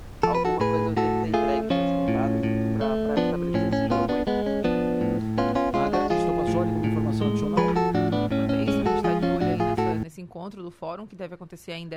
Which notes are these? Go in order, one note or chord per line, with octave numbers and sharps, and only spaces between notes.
F3 A4
B4
F#4 A4
A2 G#4 B4
A2 F#4 A4
A3 F4 G#4
F3 C#4 F4
A2
A2
A3
F3 B3 D4
A2 C#4
C#4
B3 C#4 F4
B3 D4
G#3 B3
C#4
F3 B3 D4
A2
B3 C#4 F4
C#4 F4
G#3 C#4 F4
D4 F#4
F3 F4 G#4
A2
A2
G#3
F3 G#4 B4
F#4 A4
A2 D4 F#4
B3 D4
A2 C#4
C#4
G#3 C#4
F#4 A4
F3 F4 G#4
C#4 F4
A2 D4 F#4
F4 G#4
A2 F#4 A4